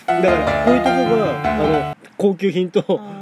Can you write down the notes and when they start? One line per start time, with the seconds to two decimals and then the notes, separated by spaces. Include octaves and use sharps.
0.08 F3 E5 F#5
0.28 D2 D#5 F5
0.47 D2 D5 E5
0.66 F3 D#5 F5
0.86 F3 F5 G5
1.06 D3
1.25 D3
1.44 D2 E5 F#5
1.64 D3 G5
1.74 E5 F#5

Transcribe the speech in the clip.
だからこういうとこが、うん。あの高級品と